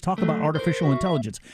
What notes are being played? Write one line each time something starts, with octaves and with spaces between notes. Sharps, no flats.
F#3 A3
A#4 C5
F#4 E5
E5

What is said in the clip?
talk about artificial intelligence.